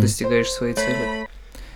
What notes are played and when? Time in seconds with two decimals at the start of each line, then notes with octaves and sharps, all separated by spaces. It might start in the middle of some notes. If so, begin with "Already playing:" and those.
0.24 C5
0.77 A3 C#5 B5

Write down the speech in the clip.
достигаешь своей цели.